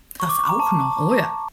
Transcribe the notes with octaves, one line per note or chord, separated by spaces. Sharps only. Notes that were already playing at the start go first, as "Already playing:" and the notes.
C#6
D6
C#6
A#5
A5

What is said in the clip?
Das auch noch. Oh ja.